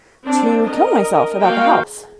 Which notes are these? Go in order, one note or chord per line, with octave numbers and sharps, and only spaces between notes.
C4 D4
A#4 D#5
A#3 F#4 F5 G5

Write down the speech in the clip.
to kill myself about the house.